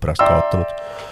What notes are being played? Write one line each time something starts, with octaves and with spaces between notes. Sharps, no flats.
D5 E5 G5 A#5 C6 E6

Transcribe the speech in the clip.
pärast kaotanud.